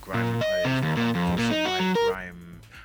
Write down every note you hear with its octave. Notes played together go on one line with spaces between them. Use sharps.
A#2
D#5
C3
D#2
A#2
F2
A#2
D#4
F#4
F#3
A#4